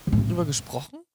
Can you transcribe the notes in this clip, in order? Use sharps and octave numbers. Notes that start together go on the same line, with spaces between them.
D3
A2
C3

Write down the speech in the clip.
drüber gesprochen.